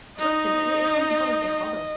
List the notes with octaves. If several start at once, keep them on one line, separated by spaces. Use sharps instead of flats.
D#4 D#5